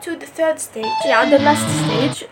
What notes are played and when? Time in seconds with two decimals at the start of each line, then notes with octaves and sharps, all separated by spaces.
0.84 A5
1.01 E5
1.22 D4
1.39 A2
1.67 D#3 D4
1.89 C3 B4